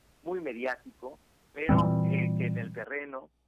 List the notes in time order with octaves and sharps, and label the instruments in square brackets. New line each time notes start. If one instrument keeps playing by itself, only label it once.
[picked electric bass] A#2 E3 G3 C4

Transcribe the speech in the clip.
muy mediático, pero eh, que en el terreno